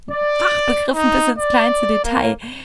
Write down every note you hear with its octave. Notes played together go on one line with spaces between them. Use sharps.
D5
D#4
D5
A#3